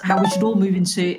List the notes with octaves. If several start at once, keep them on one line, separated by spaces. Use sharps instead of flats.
G5
E5
A5
C#5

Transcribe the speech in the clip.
how we should all move into